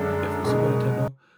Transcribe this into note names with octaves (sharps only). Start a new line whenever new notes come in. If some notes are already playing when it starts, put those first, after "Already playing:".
Already playing: F#2 D3 G#3 D4
B2 G#3 D#4 A#4